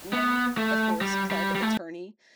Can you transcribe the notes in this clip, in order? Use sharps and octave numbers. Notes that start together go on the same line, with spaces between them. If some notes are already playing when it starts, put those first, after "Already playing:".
B3
A3
G3
G3
G3
A3